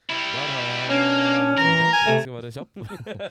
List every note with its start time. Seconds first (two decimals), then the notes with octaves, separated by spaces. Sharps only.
0.10 G3 E4
0.90 A#3 C#4 D4
1.58 E3 A#4 A#5
1.93 G#5
2.07 C3 A3